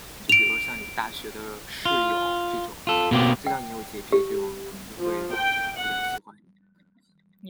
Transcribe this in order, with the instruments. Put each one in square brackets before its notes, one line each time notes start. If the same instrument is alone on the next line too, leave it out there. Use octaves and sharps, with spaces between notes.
[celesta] D7 F7
[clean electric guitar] F4
F4 A4
B2 A#3 C4 G4
[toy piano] G5
G4
[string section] F3
G5
F#5